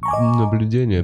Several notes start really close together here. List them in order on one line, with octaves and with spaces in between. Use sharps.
C#6 A#5 G#5 D6 D#5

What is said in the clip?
Наблюдение